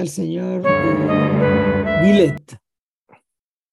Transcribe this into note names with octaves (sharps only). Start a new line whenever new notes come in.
D2 G2 C#5
D#5
B4
E5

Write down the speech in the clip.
al señor eh, Villet.